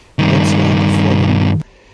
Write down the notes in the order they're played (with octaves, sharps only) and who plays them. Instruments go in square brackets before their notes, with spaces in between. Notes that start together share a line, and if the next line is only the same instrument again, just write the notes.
[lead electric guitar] G2 D#3